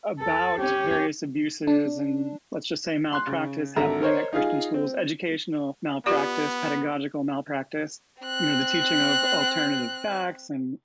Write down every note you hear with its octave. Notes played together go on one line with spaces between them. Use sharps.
A4
C#4 G4
D4
C6 F#6
C#3
G#1 D3 A4 E5 A#5
A#4 C5 C#5 D#5
D#4 F4 G#4 F5
C4
B3 F4 G4 D5
C4 F#6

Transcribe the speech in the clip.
about various abuses and let's just say malpractice happening at Christian schools, educational malpractice, pedagogical malpractice, you know, the teaching of alternative facts and